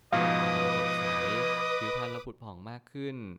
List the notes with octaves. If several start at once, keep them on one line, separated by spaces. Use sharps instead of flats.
G#2 B2 F3 B4 D#5 F5 D6 D#6